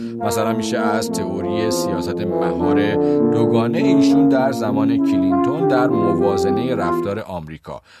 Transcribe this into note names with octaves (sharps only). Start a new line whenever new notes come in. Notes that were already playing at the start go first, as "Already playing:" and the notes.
Already playing: A#2
A#3
A2 A3
A#3
F2 A3
F3
E2
F2
E3
F2 D3
D3
A#2
C#3 A3
A#3
A#2 A#3
C#3
E4
F4
D3 G4
E2 F4
F2 G4
E2
F4